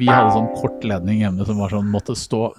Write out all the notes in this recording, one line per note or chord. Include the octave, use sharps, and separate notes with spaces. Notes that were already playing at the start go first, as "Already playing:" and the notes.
C4 D4 F4 G4 F#5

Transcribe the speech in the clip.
vi hadde sånn kort ledning hjemme som var sånn, måtte stå